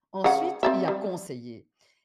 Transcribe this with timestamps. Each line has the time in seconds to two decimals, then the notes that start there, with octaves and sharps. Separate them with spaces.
0.24 C#3 F#5
0.63 C4 D5 E5
0.88 G3